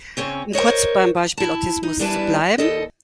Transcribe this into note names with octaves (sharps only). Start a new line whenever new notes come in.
C#3 C4 C#4 C#5
A#4 C5 C#5 D#5
E4 A5
D#4
E2 G3 D4 E4 B4 A5
D#2 A4 D#5